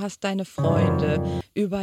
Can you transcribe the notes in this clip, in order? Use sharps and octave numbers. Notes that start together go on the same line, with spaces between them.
C#3
G2
G#2
F#2
F2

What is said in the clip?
hast deine Freunde über